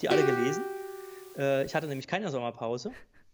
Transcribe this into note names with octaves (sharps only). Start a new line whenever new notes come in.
F#4 G4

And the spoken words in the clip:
die alle gelesen. Äh, ich hatte nämlich keine Sommerpause.